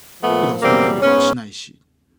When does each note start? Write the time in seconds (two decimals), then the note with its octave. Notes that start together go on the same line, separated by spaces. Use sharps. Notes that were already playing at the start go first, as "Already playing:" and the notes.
0.21 A#2 F3 A3 B3
0.61 F#2 C#3 E3 G3 A#3 C4
1.01 G#2 B3 C#4